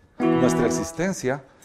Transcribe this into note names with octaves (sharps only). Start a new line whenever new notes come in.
E3 B3 E4 F#4